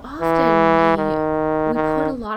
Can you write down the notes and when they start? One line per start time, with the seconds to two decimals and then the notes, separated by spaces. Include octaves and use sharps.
0.21 E3
0.98 D#3
1.75 D#3